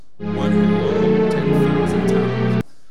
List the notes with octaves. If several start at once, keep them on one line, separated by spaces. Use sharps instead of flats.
G#2 F3 G#3 G#4
D#2 D#3 F#3 A3 A4
F2 D3 F3 G#3 G#4
B2 F#3 A3 G4